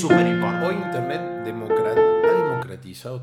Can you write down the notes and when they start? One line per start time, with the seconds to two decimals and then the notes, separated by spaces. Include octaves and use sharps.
0.09 A#2 F3 F4
1.70 A4
1.96 A4
2.23 A#4